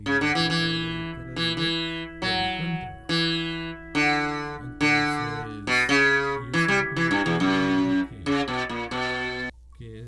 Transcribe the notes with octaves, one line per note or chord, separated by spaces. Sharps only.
C#3
D3
E3
E3
E3
E3
F#3
E3
D3
D3
B2
C#3
E3
G3
E3
G2
E2
F#2
C#3
B2
A#2
B2